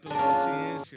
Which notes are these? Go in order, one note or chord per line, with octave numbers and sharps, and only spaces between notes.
A#3 C#4 D4 F4 G#4